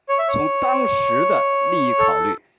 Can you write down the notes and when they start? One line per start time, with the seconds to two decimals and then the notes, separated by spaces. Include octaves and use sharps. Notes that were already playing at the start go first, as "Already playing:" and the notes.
0.09 C#5
0.19 E5
0.28 C#5
1.99 A4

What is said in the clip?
从当时的利益考虑，